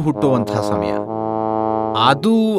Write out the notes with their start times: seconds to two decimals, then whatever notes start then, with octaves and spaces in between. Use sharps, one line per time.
0.14 G#2
0.45 G#2
1.08 A2